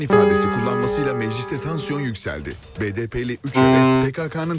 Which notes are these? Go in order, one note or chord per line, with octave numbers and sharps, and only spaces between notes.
G3 G#4
C3